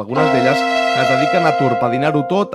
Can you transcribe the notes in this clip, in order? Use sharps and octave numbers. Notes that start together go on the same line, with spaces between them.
C4 A#4 E5 F5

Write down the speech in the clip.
algunes d'elles es dediquen a torpedinar-ho tot,